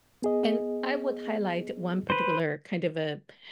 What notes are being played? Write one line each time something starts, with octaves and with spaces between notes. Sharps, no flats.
B3 G#4 D#5
B4 C5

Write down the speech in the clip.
and i would highlight one particular kind of a